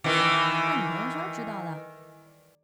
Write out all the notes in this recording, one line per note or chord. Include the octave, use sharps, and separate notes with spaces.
D#3 E3